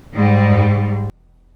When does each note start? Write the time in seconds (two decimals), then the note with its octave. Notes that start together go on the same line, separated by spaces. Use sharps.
0.14 G#2 G3